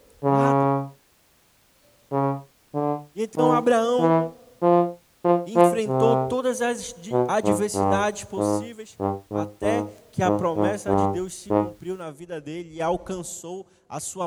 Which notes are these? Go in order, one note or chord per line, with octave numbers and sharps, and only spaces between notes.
C#3
C#3
D3
D#3
E3
F3
F3
F3
C3
B2
G#2
G2
G#2
G2
G#2
G#2
G#2
G#2
G2
G#2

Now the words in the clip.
lado. E então Abraão enfrentou todas as adversidades possíveis até que a promessa de Deus se cumpriu na vida dele e alcançou a sua